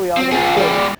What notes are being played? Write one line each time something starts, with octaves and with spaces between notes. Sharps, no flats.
C4
F4 G#4
G#3 D5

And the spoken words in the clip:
we all get clear.